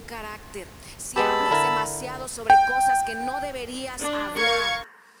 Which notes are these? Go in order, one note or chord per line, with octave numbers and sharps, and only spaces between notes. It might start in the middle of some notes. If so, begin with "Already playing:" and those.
G#3 B3 G4 A5 B5 E6
D3 E4 A#4
G5
D4
A#4 F5 C#6 G#6